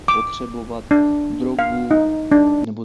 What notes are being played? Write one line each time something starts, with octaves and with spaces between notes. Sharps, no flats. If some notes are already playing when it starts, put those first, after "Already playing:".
D6
D4
F5
D#4
D4